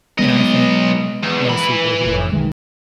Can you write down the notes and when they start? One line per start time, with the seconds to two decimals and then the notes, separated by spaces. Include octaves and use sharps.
0.19 B1 G#3 B3 D#5
1.23 E2
1.49 E3 B5
2.05 F1
2.32 B1 D#3 G#3